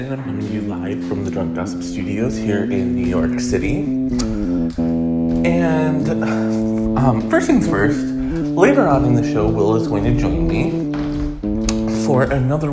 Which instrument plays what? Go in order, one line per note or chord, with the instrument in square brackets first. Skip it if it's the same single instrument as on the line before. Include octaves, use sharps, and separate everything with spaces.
[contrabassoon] F2
A2
G#2
F2
E2
G#2
F2
A2
B2
B2
D3
C3
B2
A2
G#2
F2
E2
E2
F2
A2
B2
A2
A2
F2
F2
G#2
E3
D3
D3
C3
E3
D3
E3
D3
E3
E3
D3
G#2
A2
A2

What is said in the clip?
and I'm coming to you live from the Drunk Gossip Studios here in New York City. And um, first things first, later on in the show, Will is going to join me for another